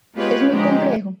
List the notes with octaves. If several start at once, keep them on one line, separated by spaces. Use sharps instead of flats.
G#3 B3 F4 G4 B4 C#5
G#2 D3 F3 G#3 G4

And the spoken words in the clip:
es muy complejo.